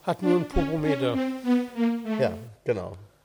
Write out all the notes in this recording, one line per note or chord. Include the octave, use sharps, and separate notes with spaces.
D4
C#4
C#4
C4
B3
A#3
A3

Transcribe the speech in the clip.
Hat nur ein Popometer. Ja, genau.